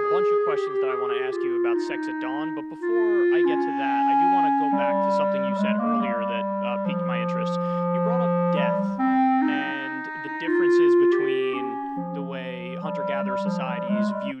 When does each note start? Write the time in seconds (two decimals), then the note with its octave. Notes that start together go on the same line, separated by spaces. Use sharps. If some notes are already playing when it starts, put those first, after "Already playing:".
Already playing: G#4
0.39 G#4
0.48 G4
0.69 G4
0.90 G#4
1.11 G4
1.32 F4
1.75 D#4
2.81 F4
3.45 C#4
4.72 G3
5.51 G3
5.58 G#3
5.80 A#3
6.01 G3
6.86 F3
8.57 G3
8.99 C4
9.42 D#4
10.27 D#4
10.48 F4
11.12 G4
11.54 C#4
11.97 F3
12.82 G3
13.24 G3
13.46 F3
13.67 G3
13.89 G#3
14.10 G3